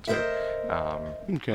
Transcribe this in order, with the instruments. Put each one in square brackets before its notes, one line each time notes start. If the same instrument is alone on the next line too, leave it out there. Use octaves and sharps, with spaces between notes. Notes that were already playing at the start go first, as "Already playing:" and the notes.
[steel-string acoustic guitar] A#4 C5 D#5 E5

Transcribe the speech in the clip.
too. Um, Okay.